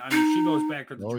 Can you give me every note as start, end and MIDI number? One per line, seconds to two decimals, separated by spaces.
0.11 0.70 63